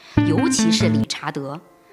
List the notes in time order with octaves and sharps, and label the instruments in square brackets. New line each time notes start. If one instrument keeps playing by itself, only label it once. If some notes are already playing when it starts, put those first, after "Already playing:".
[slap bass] A2 D4
C4
A3
A2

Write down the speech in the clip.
尤其是理查德。